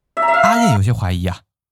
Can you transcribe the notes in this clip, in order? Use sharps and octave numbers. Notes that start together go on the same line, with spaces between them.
E5
A#5
E5
F5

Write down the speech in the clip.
阿燕有些怀疑啊，